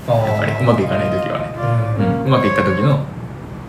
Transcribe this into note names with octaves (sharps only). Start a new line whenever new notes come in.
E5
F4 D#5
F4 D5
A#3 C#4
C5 C#5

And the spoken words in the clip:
やっぱりうまくいかない時はね、うん。うん、うまくいった時の